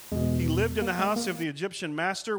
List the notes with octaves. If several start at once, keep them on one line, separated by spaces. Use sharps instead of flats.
E2 B2 G#3
A#3
G#3
A#3